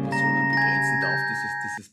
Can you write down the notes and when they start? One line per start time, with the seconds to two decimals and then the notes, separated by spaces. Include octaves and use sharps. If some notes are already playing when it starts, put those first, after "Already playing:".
Already playing: C#3 G3 A#3
0.12 A#5 A#6
0.53 A#6
0.57 G#5 G#6
1.02 G6